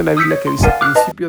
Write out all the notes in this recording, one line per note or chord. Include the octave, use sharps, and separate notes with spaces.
D#6 E6 G6 B6 C#7
C#5
C6
A#4 D5 F5 F#5 G#5
D6 F6 F#6 C7
B4 D#5 A5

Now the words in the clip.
en la Biblia que dice, principio